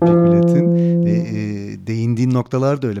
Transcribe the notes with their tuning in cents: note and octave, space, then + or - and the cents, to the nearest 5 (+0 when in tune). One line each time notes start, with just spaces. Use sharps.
F3 -35